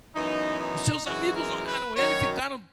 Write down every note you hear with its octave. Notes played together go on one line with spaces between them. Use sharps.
F#2 E3 B3 D#4
D#4
F#2 E3 G#3 F#4
A#4
B4
F#2 D#3 F#3 C#5